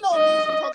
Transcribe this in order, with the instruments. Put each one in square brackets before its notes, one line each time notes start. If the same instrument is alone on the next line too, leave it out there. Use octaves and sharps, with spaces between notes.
[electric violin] D#5